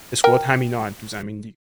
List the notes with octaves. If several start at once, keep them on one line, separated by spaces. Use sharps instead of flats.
A#4 G5